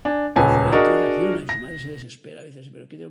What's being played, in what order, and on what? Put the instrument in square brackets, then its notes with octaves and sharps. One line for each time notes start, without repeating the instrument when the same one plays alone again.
[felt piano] D4 G#5
D#1 C#2 C#4 B4 G#5 A5
D4 F#4 G#4 A#4 D#5 C#6
A#6